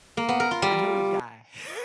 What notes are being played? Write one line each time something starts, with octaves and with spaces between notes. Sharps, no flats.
A#3
B3
A#4
F4
G3